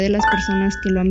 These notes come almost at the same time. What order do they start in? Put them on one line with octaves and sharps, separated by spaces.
A5 A6 F#6 G#6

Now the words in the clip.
de las personas que lo han